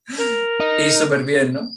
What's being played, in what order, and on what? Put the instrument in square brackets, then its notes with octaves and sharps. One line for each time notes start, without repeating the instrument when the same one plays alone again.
[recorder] A#4
[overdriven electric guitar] D#4